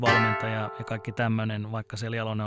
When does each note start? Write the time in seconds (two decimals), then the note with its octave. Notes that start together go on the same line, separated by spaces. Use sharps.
0.06 F4 G4 A4 E5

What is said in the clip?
valmentaja ja kaikki tämmöinen, vaikka siellä Jalonen